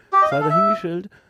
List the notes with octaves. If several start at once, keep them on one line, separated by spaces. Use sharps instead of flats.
G4
D#5
F5
A4
E5